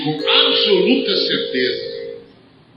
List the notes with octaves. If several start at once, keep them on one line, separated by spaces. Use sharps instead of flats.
G#4 A#4 C5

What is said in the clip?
com absoluta certeza